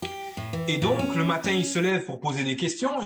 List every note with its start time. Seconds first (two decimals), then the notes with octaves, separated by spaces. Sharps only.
0.02 G4
0.37 A2
0.53 E3
0.82 A#2
0.99 C#4
1.44 C#4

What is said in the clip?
Et donc le matin, il se lève pour poser des questions.